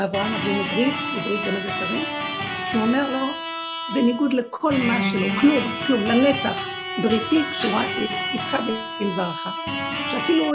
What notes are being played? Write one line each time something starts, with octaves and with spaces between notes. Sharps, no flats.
F#4
E4
D4
C#4
D4
D4
E4
E4
F#4
E4
D4
G4
G4
F#4
E4
F#3
G3
G3
A3
B3
E4
F#4
G4
G4
F#4
E4
F#4
G4
G4
F#4
F#4
E4
C#4
D4
F#4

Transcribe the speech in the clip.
אברהם אבינו ברית, וברית בין הבתרים, שהוא אומר לו, בניגוד לכל מה שלו, כלום, כלום, לנצח, בריתי קשורה איתך ועם זרעך. שאפילו